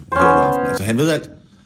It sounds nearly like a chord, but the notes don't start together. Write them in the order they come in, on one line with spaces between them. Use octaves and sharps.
C5 C#4 B3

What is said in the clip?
her i aften. Altså, han ved alt.